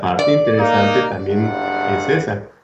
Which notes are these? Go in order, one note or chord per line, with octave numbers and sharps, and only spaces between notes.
D5
A#3 D#4
F#1 G2 F#5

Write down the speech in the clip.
parte interesante también es esa.